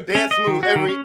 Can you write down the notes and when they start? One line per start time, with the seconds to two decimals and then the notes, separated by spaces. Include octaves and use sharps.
0.15 C#4
0.31 D#5
0.47 D#3
0.63 F#4
0.76 D#3
0.89 C#4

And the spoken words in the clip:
dance move every